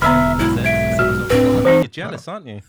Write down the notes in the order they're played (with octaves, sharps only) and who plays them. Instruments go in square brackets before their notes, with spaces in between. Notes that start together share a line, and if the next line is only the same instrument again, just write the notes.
[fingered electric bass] E1 [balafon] D3 B3 [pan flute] E5 [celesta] A#5 E6 F6
[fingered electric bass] B1 G#2 [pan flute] E4
[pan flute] E5 [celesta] G#6 D7
[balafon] F#4 [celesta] F6
[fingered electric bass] D1 A2 D4 [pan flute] C4 [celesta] B4
[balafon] E3 C4 D#4 [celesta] C5